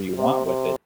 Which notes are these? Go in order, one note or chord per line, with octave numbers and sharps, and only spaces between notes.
C3
C3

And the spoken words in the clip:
you want with it.